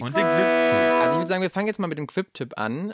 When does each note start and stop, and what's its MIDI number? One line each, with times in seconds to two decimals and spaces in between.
0.15 1.30 59
0.15 1.30 64